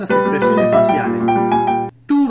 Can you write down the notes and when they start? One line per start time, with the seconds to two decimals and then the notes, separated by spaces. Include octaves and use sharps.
0.09 G3 B4
0.25 G3
0.41 A#2 B4
0.57 A#2 D#5
0.72 G3 E5
0.89 G3 G5
1.04 A#2
1.20 A#2
1.28 G5
1.36 G3
1.51 G3 G#5
1.67 A#2 G5